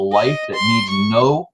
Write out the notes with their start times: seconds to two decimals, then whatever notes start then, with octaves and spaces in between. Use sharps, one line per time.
0.13 D#5
0.54 C6
0.90 C#6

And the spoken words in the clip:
life that needs no